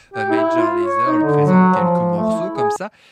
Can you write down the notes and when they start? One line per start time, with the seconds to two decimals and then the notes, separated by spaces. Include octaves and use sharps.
0.14 G4
0.30 E4
0.58 F4
0.82 C#5
1.06 D#4
1.22 D3
1.46 F#3
1.73 F3
2.17 A3
2.32 E4
2.55 G#4